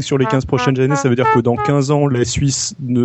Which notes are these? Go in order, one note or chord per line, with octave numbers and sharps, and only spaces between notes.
A3
B3
C#4
A4
G#4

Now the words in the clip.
sur les 15 prochaines années, ça veut dire que dans 15 ans, la Suisse ne